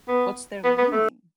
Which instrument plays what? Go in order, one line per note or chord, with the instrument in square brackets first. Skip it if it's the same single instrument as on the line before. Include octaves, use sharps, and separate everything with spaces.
[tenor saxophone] B3
B3
B3
A3